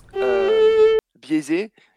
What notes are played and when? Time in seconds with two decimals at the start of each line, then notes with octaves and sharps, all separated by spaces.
0.15 G4
0.48 A4